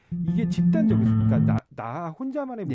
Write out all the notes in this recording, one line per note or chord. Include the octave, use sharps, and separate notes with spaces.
F3
F3
F3
F3
A3
A2
A2
A2
D#3